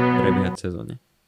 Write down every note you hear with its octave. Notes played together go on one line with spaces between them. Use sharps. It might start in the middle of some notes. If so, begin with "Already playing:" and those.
Already playing: B2 F#3 B3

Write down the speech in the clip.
prebiehať v sezóne.